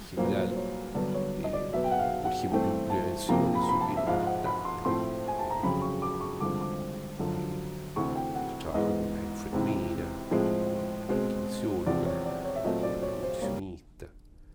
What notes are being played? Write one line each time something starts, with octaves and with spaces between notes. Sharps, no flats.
C2 A#2 F#3 A#3 C5
B4
C5
C5
C#5
G2 D3 F#3 B3 D5
C#5
D#5
D5
B2 F#3 B3 E5
G5
F#5
F5
F#5
G2 E3 A3 C4 G5
A5
F2 C3 F3 A#3 A#5
B5
A#5
B5
A5
E5
G#2 F3 G#3 F5
F#5
B5
C6
A2 F3 A3 C4 C6
G#5
A5
A#5
F2 C#3 F#3 B5
C#6
D6
C#6
G2 D3 F3 G#3 C4 D6
D6
F#2 D3 F3
D2 C3 E3 C#6
G5
F#5
G#2 E3 G#3 B3 D#5
C#2 C3 E3
A2 F3 G#3 C4
B2 G#3 C4
E2 C3 F3 D5
C#5
D5
C#5
E5
A#2 F#3 A3 C4 D#5
D5
C#5
C5
G3 A#3 C#5